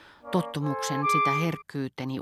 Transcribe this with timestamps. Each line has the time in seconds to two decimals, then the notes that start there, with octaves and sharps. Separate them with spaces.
0.23 A#3 C#4 D5
0.62 A4 C5 G#5
1.03 G#4 D6